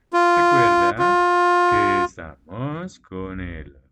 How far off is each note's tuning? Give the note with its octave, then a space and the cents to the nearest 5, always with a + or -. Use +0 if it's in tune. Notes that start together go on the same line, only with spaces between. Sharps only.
F4 -5
F4 +20